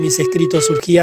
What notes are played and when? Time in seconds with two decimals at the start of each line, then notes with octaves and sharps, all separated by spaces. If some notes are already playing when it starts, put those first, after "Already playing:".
Already playing: F#4
0.53 A4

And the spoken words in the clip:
mis escritos surgía